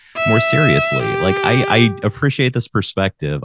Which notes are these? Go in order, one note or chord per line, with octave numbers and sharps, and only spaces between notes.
E5
G4